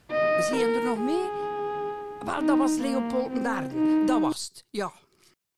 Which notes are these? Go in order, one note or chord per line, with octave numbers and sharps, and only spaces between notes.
D#5
A#4
G#4
D#4
A#3
C4
D#4